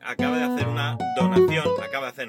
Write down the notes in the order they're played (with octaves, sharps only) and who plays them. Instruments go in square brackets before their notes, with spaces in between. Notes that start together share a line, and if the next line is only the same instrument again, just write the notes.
[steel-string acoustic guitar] B3
A#2
F#5
F#3
F#4
D#3
B4
C#5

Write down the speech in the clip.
acaba de hacer una donación, acaba de hacer,